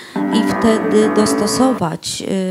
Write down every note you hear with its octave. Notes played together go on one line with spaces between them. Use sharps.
G2 D4
G2 D4
A1 E4
A3 E4
A3 D4
E4
A1 D4
A3 C#4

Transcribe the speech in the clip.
i wtedy dostosować